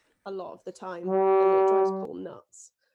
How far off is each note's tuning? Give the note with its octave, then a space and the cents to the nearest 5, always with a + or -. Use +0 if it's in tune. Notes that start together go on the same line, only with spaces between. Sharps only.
G3 -35